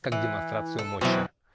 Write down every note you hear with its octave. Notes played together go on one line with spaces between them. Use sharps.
E3
A4
B2 E3 F#3 C4